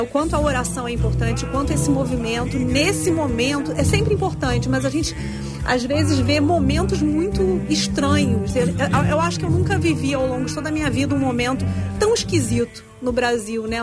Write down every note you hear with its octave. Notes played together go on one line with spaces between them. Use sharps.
C2 A#2 F3
B1 B2 E3
D2 C#3
A1 G2 D#3
G1 G2
G1 F2 C#3
C2 B2
C#2 C#3
G1 G2 F#3
D2 C3 G3
C#2 C3
F#1 F2 C3 G3
G#1 G#2 F3
F#1 F2 C3 D#3
G1 G2
A1 G2 D3
F#1 F#2 C#3 G3
A1 G#2 G3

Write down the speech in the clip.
O quanto a oração é importante, o quanto esse movimento, nesse momento, é sempre importante, mas a gente às vezes vê momentos muito estranhos. Eu, eu, acho que eu nunca vivi ao longo de toda a minha vida um momento tão esquisito no Brasil, né?